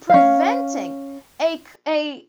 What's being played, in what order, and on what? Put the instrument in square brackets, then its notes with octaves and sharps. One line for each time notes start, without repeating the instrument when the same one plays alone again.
[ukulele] C#4 F5